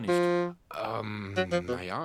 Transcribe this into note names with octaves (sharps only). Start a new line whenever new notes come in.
F3
F#3
F3
B2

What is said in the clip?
nicht? Ähm, naja,